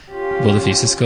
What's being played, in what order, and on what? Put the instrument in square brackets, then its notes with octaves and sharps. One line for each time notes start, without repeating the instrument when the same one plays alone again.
[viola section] C#4 F4 [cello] G4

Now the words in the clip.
både fysisk